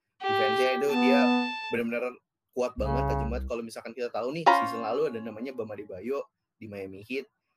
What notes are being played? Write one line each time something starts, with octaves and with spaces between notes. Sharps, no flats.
G4
B3 A5
C2 C#3
C#4 F4 C5 A#5 B5